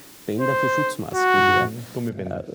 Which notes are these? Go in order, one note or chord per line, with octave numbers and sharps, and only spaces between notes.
C5
F#4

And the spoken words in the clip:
Bänder für Schutzmasken her. Mhm. Gummibänder.